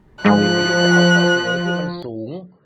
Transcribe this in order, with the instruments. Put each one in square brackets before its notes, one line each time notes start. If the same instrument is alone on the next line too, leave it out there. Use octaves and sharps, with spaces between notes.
[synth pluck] G#2 G#3 [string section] F3 [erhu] F#6